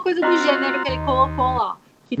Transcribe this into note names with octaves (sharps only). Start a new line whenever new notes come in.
C4 F4 F#4 D#5 A#5 C6
D#2